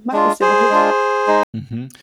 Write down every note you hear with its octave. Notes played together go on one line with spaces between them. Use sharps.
G#3 D4 F4
G#4 C5
G#3 D4 F4
G#3 D#4